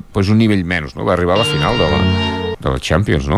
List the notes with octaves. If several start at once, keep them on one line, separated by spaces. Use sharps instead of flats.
D3 A#4
F#2 A3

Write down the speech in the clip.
però és un nivell menys, no? Va arribar a la final de la, de la Champions, no?